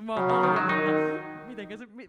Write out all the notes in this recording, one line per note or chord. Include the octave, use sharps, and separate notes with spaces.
C#3 F#3
C#3
D#3
F#3
D#3 D#4